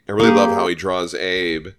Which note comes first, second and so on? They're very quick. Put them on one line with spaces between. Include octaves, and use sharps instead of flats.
A#3 G4 G#4